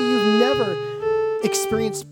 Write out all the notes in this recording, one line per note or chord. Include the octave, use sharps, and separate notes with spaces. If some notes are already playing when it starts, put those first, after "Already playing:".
Already playing: G#4
A4
G4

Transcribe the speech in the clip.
you've never experienced